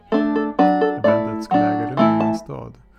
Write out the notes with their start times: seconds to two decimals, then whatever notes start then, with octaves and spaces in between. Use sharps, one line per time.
0.12 A3 D4 A4
0.36 A4
0.59 F#3 D4 B4
0.81 A4
1.04 A3 E4 D5
1.51 F#3 D4
1.97 E3 A3 E4
2.20 A5